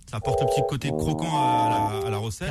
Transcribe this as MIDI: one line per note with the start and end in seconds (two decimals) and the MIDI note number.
0.24 0.68 68
0.24 0.68 70
0.24 0.68 71
0.24 0.68 73
0.24 0.68 76
0.24 0.68 79
0.81 1.27 39
1.31 1.86 35
1.31 1.86 49
1.31 1.86 63
1.31 1.86 77
1.31 1.86 81
1.90 2.19 67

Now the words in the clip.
Ça apporte le petit côté croquant à, la, à recette.